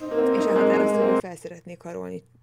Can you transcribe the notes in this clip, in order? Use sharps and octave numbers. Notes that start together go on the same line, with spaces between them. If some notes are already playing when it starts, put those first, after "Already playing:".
Already playing: C4 D#4
A#3
C4
D#4
A#3
G#3
G#3
A#3
C4